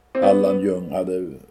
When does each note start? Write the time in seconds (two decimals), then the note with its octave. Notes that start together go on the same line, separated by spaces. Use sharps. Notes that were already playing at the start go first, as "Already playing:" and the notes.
0.15 C4
0.22 B3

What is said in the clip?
Allan Ljung hade